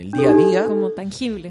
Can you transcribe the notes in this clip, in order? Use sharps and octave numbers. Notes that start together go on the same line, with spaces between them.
D4
A4
G4
D#4
A4